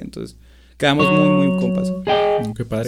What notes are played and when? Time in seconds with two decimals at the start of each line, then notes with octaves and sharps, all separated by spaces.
0.99 F#3 C#5
2.07 G#4 D#5 G5